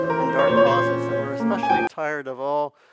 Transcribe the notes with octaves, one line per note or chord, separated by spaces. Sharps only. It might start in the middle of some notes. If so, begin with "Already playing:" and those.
Already playing: E3 C#4 C5
A#4
C4
C5
C#5
A#2 C5
C#5
C5
C#4
C#4
A#3
G#5
F3 G5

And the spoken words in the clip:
in dark closets. And we're especially tired of all